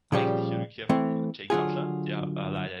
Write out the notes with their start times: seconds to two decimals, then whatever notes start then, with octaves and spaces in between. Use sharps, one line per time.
0.12 A#2 C#3 F3 G3 G4
0.89 E3 A3 C4
1.50 D3 F#3 F4 G#4